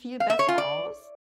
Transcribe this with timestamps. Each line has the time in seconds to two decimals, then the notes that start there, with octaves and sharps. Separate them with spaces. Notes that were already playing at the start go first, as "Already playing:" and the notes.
0.20 F5
0.30 E5
0.39 C#5
0.48 F4
0.58 D5